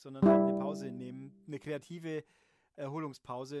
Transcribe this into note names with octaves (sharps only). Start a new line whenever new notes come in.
G3 E4